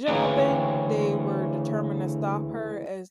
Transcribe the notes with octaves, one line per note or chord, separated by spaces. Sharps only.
D2 C#3 E3 G5